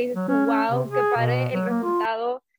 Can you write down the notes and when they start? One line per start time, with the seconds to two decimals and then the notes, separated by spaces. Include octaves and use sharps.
0.15 F#3
0.29 C#4
0.46 C#4
0.71 C3
0.90 G#4
1.17 B2
1.53 F#3
1.69 A#3
1.84 F4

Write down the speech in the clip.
dices tú, wow, qué padre el resultado,